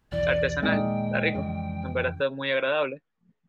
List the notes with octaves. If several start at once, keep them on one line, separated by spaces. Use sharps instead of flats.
B1 E2 E3 D5
D#1 A#2 G#3 D#4 D5 G5
F2 C#3 E3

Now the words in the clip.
artesanal, está rico, en verdad está muy agradable.